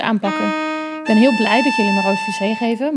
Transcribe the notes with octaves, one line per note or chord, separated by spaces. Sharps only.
D#4
A5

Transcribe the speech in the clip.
aanpakken? Ik ben heel blij dat jullie me roos geven.